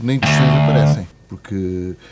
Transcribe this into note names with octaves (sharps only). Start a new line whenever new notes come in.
D2 G2